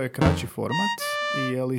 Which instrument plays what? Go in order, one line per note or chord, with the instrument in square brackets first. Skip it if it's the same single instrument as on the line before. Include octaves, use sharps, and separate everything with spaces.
[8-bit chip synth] F2 D#3
[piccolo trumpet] A#5
D5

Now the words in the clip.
je kraći format i je li